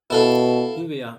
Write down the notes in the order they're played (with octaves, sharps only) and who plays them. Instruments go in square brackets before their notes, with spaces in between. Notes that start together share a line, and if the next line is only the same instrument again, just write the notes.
[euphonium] B2 [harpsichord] E4 A4 F5